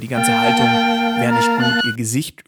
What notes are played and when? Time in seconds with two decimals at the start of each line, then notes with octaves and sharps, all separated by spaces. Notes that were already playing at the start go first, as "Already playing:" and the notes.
0.17 A#3 F5 G5 A5
1.31 A#4
1.62 F#6